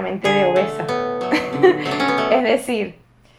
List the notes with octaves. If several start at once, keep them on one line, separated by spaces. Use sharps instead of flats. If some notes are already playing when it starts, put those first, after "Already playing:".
D3 G#4
A3
A2 B3
F#3 A3
D3
F#3 A3
D4
C#4
B3
B2 A3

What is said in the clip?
mente de obesa. Mm, Es decir,